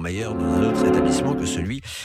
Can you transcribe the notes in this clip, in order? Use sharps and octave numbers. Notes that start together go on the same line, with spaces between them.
D3 F#3 A3 C4 F4